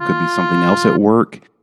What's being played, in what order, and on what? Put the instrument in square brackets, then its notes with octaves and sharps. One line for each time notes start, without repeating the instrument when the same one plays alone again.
[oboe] F4